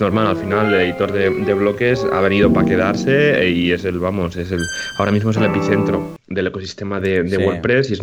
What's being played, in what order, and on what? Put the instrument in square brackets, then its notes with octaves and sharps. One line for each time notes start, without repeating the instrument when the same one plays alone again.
[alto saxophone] E3
G#3
G#4
F5
C4
G#3
F#4
G4
[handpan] G4 C#5
D#3 F#3 A#3 C4 E4
[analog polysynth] G6
[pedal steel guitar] E3 G3 D4 C#5 A5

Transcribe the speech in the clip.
normal, al final el editor de, de, bloques ha venido para quedarse y es el, vamos, es el, ahora mismo es el epicentro del ecosistema de, de WordPress y es